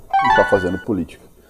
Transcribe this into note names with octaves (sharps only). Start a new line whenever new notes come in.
G5
C#6
B5
A5
F#6